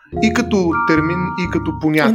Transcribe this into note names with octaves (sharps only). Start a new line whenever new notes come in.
F1 E2 G2 F4 G#4 F5
B3 A#5 D6 F6 D7
F2 D3 D#3
D2 G#2 D3